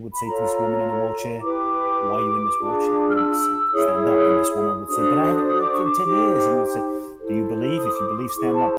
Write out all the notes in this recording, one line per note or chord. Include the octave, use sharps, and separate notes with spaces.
B5
F4 A4 C#5 A#5
E4 G4 B4 D6
D4 F4 G#4
F6
E6
E4 G#4 C#5 D#6
D4 F#4 A4 C5 D#6
D#6
D6
C#6
D6
D#4 G4 C5
E4 A4 C5
D#6
D6
C6
D6
E4 G#4 C5 C#6
A5